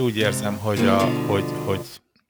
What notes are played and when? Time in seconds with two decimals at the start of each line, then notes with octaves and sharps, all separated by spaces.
0.21 G#2 C3
0.76 D#3 E3 F#3 A3 A#3 C4
0.99 G2 B2 D3 F3